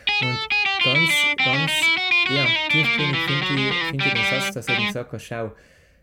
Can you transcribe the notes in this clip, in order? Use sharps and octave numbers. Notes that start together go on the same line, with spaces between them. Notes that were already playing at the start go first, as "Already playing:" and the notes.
G#4
A4
G#4
G4
F4
E4
D4
C4
C#4
D#4
E4
F#4
F4
F#4
F4
E4
D#4
D4
A#3
F3
E3
F3
F#3
G#3
F3
E3
G3
G3
G3
G#3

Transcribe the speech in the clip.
Und ganz, ganz ja, tiefgründig finde ich, find ich den Satz, dass eben gesagt hast, schau,